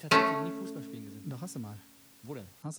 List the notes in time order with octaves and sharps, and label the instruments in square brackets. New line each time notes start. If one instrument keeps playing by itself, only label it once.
[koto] A3 C#4